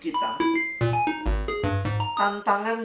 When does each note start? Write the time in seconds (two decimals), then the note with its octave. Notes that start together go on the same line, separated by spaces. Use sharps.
0.14 B5
0.40 E4
0.55 C7
0.81 A#2
0.93 G#5
1.07 D#4
1.26 G#1
1.48 G#4
1.64 G2
1.85 G#2
2.00 A#5
2.17 D#6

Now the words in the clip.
kita, tantangan